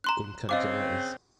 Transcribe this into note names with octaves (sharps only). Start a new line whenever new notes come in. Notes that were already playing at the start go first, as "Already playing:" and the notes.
A#5 C6 F#6
C#3 C4 D#5 F5 D6